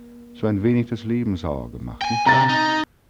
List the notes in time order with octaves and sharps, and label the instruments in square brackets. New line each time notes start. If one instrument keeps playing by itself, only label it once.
[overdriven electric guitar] G5 G#5
[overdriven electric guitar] C3 [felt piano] A#5 A6
[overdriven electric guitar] D#4